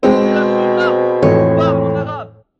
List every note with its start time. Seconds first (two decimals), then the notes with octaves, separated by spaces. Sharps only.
0.03 B2 G#3 C4
1.22 F2 A2 E3 C#5